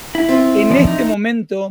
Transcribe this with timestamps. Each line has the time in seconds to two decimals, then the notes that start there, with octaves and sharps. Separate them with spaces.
0.15 E4
0.28 C4 F4 E5
0.70 E3 F3 D5
0.87 D#4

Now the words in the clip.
en este momento